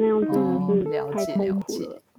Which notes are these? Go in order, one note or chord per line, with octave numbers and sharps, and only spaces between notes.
D#4
C4
F#3
A4
E5
G3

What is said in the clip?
那样真的哦是了太痛解了解苦了，自